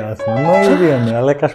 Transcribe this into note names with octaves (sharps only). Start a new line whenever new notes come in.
C#5
G5
E5
G#5
E5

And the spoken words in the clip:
jasne. No i wiemy, a lekarz